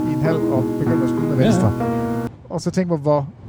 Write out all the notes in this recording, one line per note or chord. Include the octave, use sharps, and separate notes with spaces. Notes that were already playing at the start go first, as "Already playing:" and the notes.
Already playing: B2 D#4
G#3
E4
B2
B2 E4
G#3
B2
A#3